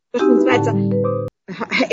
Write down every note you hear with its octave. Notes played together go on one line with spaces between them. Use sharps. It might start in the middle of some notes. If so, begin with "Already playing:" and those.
C4 D#4 F#4 G4 G#5 E6
E4 B4
A2 D3 A5
G3
B4
C5 D6 D#6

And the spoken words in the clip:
То, что называется